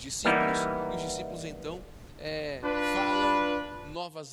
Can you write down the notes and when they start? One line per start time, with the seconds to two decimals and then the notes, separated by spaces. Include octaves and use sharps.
0.25 E3 G3 A#3 B3 D#4 E4
2.64 D4 F4 B4